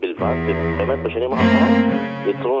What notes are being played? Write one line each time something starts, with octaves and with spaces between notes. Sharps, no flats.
E2
F#2 A3 A#3 C4
C#3